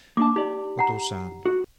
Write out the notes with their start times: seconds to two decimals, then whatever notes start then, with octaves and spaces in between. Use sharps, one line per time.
0.17 A#3 D4 A5 D6
0.36 D#4 G4 D5
0.79 F#5 A#5
1.46 F#4